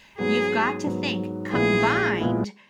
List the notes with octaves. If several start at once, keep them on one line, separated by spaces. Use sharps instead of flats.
G#2 F#3 B3 G#4
G#2 F#3 B3
A#1 A#2 G#3 B3 E4 G#4
A#2 G#3 B3 E4